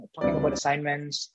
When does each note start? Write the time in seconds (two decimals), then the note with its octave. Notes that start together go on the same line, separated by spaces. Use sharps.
0.21 D2 C3 E3 G3 D5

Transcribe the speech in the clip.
talking about assignments,